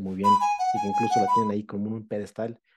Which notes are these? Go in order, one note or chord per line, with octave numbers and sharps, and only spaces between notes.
B5
G#5
F#5
G#5
G#5
F#5
B5